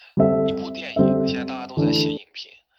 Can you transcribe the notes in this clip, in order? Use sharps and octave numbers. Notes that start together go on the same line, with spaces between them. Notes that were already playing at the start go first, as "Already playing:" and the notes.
G3 C4 A4 E5
G3 C4 A4 E5
E3 A3 D4 A4